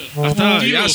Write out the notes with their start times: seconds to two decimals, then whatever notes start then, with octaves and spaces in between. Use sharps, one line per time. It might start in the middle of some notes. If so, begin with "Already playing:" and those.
0.13 D3
0.34 G#3